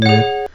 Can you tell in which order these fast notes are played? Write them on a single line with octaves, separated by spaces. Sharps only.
C#5 F#5 G#4